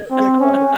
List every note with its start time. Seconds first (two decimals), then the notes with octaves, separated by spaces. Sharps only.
0.10 C4
0.40 C#4